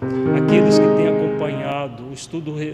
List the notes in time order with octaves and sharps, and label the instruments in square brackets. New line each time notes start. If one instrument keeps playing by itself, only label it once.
[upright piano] C3
D#3
G#3
D#4